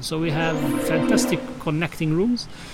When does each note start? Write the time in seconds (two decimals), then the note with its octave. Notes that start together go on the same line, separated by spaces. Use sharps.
0.17 B3 C4 D4 E4 A#4 C5